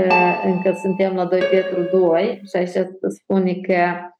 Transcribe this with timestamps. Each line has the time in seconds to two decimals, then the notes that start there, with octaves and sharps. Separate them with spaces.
0.10 A5
1.41 C#5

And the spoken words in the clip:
încă suntem la 2 Petru 2 și aici spune că